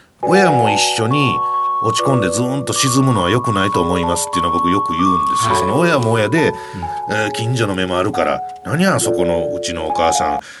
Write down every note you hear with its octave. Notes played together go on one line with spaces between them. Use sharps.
F#4 B4 D5 G#5
F#5
G#5
A5
C#6
C#6
F4 B4 D5 D6
D6
C#6
B5
C#6
G#4 D5 B5
A5
C#6
D6
C#6
F#4 A4 C#5 B5
A5
G#5
G#4 C#5 G#5
F#5
F4 A4 D5
G#5
F#5
F5